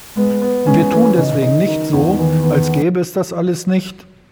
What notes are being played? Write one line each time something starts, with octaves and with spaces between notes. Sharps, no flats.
G#3 B3
B3
G#3 C#4
E3
C#3 D#4
D#4
D#3
E2
D#3 E3
B3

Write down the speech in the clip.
Und wir tun deswegen nicht so, als gäbe es das alles nicht,